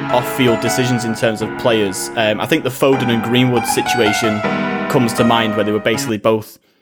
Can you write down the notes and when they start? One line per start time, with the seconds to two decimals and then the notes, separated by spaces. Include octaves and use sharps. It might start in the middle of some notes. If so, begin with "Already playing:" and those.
Already playing: D2 C#3 E3 A3
0.09 E5
0.48 E5
0.67 F#5
1.41 C#2 C#3 F3 A#3
2.93 G2 D#3 G#3 B3 G5
3.57 G5
3.68 G#5
3.86 F#5
4.06 F5
4.24 E5
4.43 G#2 D#3 G3 B3
5.18 D#5
5.94 C#3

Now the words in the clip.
off-field decisions in terms of players. Um, I think the Foden and Greenwood situation comes to mind, where they were basically both